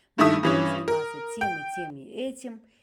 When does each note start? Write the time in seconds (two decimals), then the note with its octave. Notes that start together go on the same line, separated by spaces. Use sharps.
0.18 G2 D#3 A3 E4 E5 D#6
0.43 G2 E3 C#4
0.88 A#4
1.41 G5